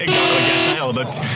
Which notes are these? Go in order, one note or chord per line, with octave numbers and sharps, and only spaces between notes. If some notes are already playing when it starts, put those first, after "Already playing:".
E4 F#4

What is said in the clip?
Ik dacht, want jij zei al dat,